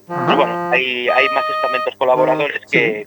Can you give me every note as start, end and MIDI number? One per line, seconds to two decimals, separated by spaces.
0.09 0.76 53
1.08 1.85 75
2.15 2.41 51